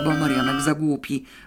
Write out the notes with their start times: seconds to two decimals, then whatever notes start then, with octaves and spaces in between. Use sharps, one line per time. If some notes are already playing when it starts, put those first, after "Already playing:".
Already playing: D5 E6
0.10 C#4 G6
0.24 C#4 F6
0.35 E6
0.47 C#4 D6